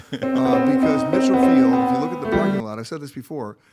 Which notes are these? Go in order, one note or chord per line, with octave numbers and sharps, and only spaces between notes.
C4
B3
C4
D#4
C4
B3
C4
B3
A3
G3